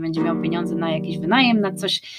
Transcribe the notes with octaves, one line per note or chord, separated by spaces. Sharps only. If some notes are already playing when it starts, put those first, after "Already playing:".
F2 D#3 F#3 G3 A#3